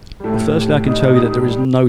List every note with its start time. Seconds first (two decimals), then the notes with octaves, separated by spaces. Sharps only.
0.20 G3
0.24 A2 A3 A4
0.54 G4
0.84 G3 D#4
1.44 G3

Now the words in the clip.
Well, firstly, I can tell you that there is no